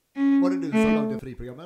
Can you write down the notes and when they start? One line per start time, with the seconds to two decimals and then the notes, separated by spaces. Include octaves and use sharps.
0.16 C#4
0.72 A3